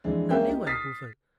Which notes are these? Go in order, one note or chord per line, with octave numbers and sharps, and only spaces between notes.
F2 E3 G#3 D4
G#3 A#3 C#4 E5 G5
D#4 G4
D#6 F6 A6 B6 C7